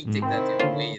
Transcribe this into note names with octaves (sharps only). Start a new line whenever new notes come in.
C3 D#3 C4 E4
D3 A#3 F4 A4 C5 C#5